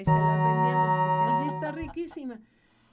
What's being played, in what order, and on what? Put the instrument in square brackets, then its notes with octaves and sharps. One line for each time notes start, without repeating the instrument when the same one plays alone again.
[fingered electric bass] D#3 [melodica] F#3 A#5